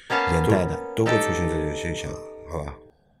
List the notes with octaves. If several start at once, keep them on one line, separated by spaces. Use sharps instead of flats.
A#3 B3 C#4 F5 A5
D#4 G4 A4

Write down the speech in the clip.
连带的。都会出现这些现象，好吧？